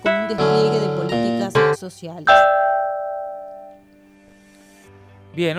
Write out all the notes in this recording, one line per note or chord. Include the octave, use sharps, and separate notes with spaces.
E4 E5 F#5
D3 F#3 C#4
A#2 A#5
D3 C4 C#4 G4
D5 E5 G5 E6 G6